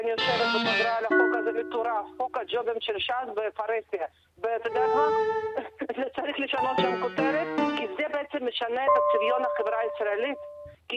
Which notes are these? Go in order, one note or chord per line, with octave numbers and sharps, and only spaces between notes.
A4 C5
A#3 F5
G3
D#4 F#4 E5 C#6 F#6 B6
A4
A5
F#3
D#3
D4
D5 C6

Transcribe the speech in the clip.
אני יושבת בפגרה על החוק הזה מטורף, חוק הג'ובים של ש"ס בפרהסיה. ואת יודעת מה? זה צריך לשנות שם כותרת, כי זה בעצם משנה את הצביון החברה הישראלית. כי